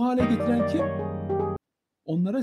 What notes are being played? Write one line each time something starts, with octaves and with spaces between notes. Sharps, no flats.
F#2 D#3 G3 A#3 D#4 D#5
D5
D5
C#5
G#4
G4
G#4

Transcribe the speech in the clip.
hale getiren kim? Onlara